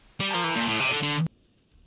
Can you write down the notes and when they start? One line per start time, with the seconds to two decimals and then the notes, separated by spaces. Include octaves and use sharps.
0.20 G3
0.34 F3
0.44 E3
0.55 A#2
0.67 A2
0.80 C3
0.91 D3
1.03 D3